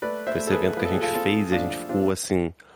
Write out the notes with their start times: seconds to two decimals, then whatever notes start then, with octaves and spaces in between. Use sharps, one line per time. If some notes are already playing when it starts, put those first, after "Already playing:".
0.02 A3 B4 D5
0.27 C5 E5
0.39 A3
0.47 A4
0.52 G#4 B4
0.77 F3 B4
0.85 A4
0.93 G#4
1.02 F4 A4
1.14 C4 F4 A4
1.52 F3 D4 F4
1.89 C4 D4 F4